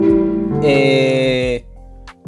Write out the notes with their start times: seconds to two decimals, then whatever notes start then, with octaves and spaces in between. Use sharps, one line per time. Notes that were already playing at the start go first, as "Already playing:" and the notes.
Already playing: A2 E3 G3
0.51 D3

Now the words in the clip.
Eh,